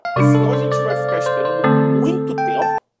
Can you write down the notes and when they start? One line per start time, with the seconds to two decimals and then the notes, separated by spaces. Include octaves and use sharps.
0.05 F5
0.16 C3 G3 D4 D5
0.35 A4
0.53 C5
0.71 D5
0.90 F5
1.09 D5
1.26 C5
1.45 C5
1.64 D3 A3 C4 A4
2.38 G5
2.62 A5